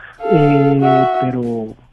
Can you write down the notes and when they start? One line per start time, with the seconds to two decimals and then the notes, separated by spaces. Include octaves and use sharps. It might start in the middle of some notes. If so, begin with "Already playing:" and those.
0.21 A4 F5
0.80 F#4 E5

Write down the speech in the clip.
eh, pero